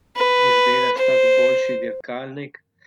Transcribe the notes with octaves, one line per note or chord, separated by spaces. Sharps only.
B4
C5